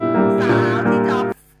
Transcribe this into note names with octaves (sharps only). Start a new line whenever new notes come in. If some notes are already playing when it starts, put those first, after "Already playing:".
Already playing: A#2 G3 E4
G3 A#3
A#2
G3 A#3